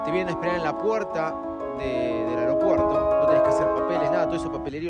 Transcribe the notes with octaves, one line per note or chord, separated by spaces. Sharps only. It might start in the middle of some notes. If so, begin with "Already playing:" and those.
Already playing: A3 C#4 C#5
E4
F#3
A3
C#4
E4
F#3
A3
C#4
E4
G#3 C#5
C#4
E4
G#3
G#3
C#4
E4
G#3
G#3 D#5
C#4 C#5
E4 C5
G#3 A4
G#3 C5
C#4 D#5
E4 F#5